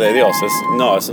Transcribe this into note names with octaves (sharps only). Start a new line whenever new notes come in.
A#5
G#5
C6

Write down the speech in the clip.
de Dios. Es, no, eso